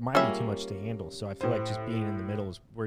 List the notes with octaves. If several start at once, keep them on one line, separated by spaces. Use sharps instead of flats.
G3 A#3 C#4 F4 G#4 E5
A2 C5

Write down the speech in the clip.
might be too much to handle. So I feel like just being in the middle is where